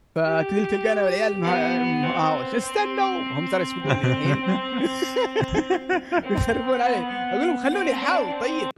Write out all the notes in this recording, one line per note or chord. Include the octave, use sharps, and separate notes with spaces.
G4
B3
C4
C4
C4
C4
C4
B3
C4
D4
C4